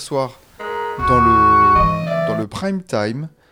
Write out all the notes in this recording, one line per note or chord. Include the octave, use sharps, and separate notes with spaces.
G#3 A#4
D#2 D3 F#4 C#6
E3 D#5
D5 E5